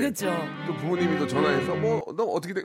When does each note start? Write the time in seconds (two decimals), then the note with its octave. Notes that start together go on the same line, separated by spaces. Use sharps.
0.19 D3 G3 C4 D#4
0.56 D#3 G3 D4
0.94 G2 F#3 C4 F#4
1.32 F#2 D3 G3 C4 F#4
1.70 D#3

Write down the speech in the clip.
그쵸. 또 부모님이 또 전화해서 뭐 너 어떻게 돼?